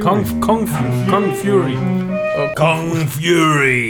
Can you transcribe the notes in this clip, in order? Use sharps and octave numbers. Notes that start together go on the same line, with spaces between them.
D#2
B2
G4
C3
F#3
D#5